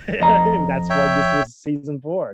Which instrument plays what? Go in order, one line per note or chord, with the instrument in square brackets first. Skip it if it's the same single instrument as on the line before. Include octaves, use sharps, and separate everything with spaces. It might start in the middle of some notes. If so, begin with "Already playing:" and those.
[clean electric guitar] F2 D#5 A#5
[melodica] C#5 E5 G5